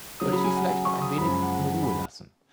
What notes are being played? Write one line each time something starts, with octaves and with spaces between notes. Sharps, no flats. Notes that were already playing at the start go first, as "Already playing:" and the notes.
C#3 F#3 C#4 D#6
B5
G#5
F#5
G#5
C#6
D#6
F#2 C#3 F3 G#3 B5
G#5
F#5
F#5
G#5
B5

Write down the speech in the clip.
soll ich dich vielleicht noch ein wenig in Ruhe lassen?